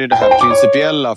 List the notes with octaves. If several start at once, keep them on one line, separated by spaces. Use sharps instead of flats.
G5
C5
G5
D6
C#5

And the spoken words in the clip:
i det här principiella,